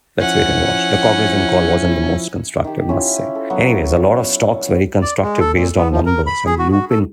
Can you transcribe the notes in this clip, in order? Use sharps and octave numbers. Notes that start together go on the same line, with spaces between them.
F3 C#4 E4 F#5
D#3 G4
C#4 E4 F4
A4
F#3 B3
D5
G#3
A4
A#2
B3
F3
A#4
B5
G#4
F#4
F#4
A4